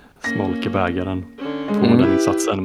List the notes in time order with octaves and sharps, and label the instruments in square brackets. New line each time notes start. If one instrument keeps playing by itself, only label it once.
[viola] A#3 C#4 [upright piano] A#6
[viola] D3 C#4
[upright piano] G#3
[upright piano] E4 [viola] G4 B4